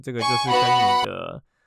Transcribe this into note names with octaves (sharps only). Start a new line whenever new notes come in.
G#5 C#6
B3 F#4 F#5 B5